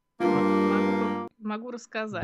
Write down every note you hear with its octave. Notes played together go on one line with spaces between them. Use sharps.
G2 A#3 F4